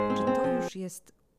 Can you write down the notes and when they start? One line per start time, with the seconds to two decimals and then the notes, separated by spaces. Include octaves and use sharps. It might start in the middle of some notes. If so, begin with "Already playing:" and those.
Already playing: G#2 G#4 C5
0.10 C4
0.27 C4
0.44 F3